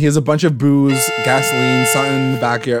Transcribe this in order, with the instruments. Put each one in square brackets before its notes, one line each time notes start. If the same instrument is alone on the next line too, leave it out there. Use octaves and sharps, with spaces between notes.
[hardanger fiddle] A4 F5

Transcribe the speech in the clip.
he has a bunch of booze, gasoline, something in the back.